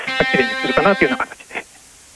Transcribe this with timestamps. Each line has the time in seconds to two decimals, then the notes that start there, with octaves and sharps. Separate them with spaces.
0.09 C4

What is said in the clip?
あ、綺麗に映るかなというような形で、まあ